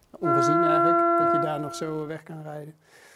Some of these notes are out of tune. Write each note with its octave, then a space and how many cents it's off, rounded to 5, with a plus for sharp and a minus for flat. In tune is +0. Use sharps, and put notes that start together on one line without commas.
F4 -45